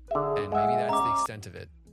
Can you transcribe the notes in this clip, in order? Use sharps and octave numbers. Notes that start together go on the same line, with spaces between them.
D3 G#4 E5
G#3 E5 F#5
C#4 A#5 D6